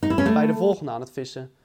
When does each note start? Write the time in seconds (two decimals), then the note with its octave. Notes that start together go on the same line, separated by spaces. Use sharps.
0.03 D#4
0.10 E4
0.18 C#4
0.26 A3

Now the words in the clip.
bij de volgende aan het vissen.